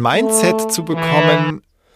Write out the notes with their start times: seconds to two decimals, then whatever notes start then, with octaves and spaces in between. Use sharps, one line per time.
0.13 A3
0.93 E3